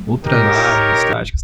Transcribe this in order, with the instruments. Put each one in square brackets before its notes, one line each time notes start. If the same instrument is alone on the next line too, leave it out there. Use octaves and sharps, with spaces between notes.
[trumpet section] D#4 G4 A#4 C#5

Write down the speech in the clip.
outras Imagens, é, estáticas,